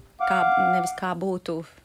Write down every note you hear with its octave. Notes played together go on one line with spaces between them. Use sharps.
F5 F#5 D6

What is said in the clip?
kā, nevis kā būtu